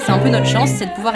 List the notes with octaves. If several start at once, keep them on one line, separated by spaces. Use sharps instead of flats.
C2